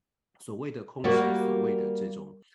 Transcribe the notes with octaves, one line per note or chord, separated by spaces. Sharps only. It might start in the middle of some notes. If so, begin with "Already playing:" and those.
G3 A#3 F#4